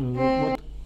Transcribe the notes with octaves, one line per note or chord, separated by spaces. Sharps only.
C4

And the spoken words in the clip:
вот